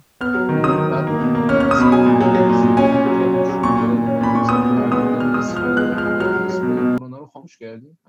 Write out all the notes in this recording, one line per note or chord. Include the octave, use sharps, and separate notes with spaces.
B3 F6
F#3
D#3
F#3 D#6
D#3
D#3
A#3
B2
A#3
C#4 F6
C#4 F6
D#6
B2 B5
F#3 G#5
A#2
F#3
F#3
A#2
A#2
C#4 G#5
C#4
F#3
F#3
C#4
F#3
A#2 C#6
A#2
A#2
C#4
A#2 B5
A#2 C#6
B3 D#6
B2
G#3
B3 D#6
G#3
B2 F6
G#3 D#6
F3
F6
B3
G#3 F#6
F3
F6
G#3
F#3 F6
F#3
F#3
B2
B2